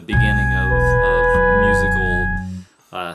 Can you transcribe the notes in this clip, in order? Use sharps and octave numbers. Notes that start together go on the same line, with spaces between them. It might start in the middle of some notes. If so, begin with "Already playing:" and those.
B1 B2 G#5
E1 B4
F#2